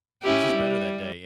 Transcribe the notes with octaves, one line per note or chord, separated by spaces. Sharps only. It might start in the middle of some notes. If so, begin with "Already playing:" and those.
C#4 E4 G4
G3